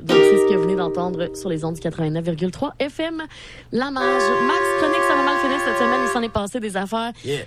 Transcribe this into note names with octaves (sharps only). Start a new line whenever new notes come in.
D#4 G4 A#4
F4 G4 C#5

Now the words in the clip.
Donc, c'est ce que vous venez d'entendre sur les ondes du 89,3 FM. La marge. Max Chronique, ça va mal finir cette semaine. Il s'en est passé des affaires.